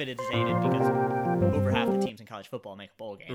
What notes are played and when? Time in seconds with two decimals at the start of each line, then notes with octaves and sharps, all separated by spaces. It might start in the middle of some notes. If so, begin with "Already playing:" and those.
0.19 C5
0.33 A#2 C5
0.49 A#2 F3
0.64 C3 C4
0.80 A#3 G4
0.95 G4
1.11 G4
1.25 F3
1.41 G2 C4
1.56 G2
1.73 A#3
1.88 G3